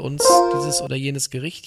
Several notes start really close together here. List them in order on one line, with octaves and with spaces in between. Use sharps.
A#4 C5 F4